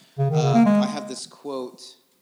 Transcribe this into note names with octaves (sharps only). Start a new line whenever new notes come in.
C#3
D#3
C#3
A#3
G#3